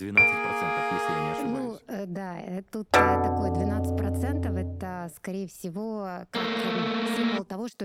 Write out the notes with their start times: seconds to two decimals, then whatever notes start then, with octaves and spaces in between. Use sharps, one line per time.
0.17 A#3 G#4 D7
2.94 F2 B2 D3
6.35 A3 A#3